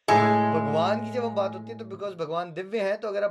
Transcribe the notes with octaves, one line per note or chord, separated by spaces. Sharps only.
A2 G#3 E4 A4